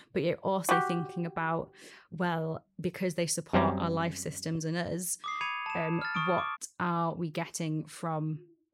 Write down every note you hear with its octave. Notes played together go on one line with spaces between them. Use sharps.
F#4 G4
F#2 G3 C4 C#4 A#5
D6 D#6 C7
B5 G#6 C#7 D#7 F7
A5 E7
F6 A6
C#6 D#6 D7
D6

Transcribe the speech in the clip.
But you're also thinking about, well, because they support our life systems and us, um, what are we getting from